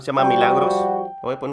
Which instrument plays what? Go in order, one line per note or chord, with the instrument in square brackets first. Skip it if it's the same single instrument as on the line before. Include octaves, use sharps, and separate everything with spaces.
[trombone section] F3 G3 F#4 [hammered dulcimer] G5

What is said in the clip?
se llama Milagros. Lo voy a poner